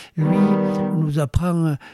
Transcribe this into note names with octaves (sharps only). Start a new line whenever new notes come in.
D#3 G3 B3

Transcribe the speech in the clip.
lui, nous apprend